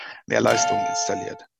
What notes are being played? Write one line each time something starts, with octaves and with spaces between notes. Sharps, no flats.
A4 F5